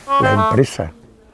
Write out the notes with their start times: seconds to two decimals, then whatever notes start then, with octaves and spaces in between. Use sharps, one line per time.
0.09 C#4
0.23 C4
0.36 A3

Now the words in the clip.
la empresa,